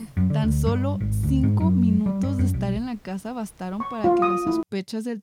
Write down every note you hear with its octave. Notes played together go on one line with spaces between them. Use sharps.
F#2
D3
D2
G2
G#1
D2
G#2
F#2
G3
G2
F#2
B1
C#6
F4
D#6
E4